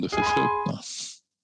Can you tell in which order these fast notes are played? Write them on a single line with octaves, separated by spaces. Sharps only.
G#4 G#5 B5 C6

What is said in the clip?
det förflutna.